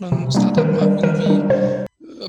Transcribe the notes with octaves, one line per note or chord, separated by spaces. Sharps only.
C3
G3 A#3 D4
D#3 A#4
G3 D4
D#3 A#4
G3 D4
C3 C5